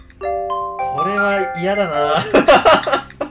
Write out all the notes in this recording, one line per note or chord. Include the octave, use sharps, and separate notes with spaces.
G4 D5 F5
C6
C5 G5
D6
F6
C7
C5 G5 A6
C7
C7
A4 D5 F5